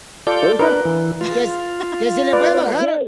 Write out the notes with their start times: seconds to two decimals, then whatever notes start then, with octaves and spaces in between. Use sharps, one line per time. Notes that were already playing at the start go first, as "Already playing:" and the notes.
0.27 F4 A4 D5 G6
0.59 D4 A#4 B4
0.85 E3
1.21 F4
2.33 B4 D5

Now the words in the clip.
¿Oíste? Que, que si le puede bajar...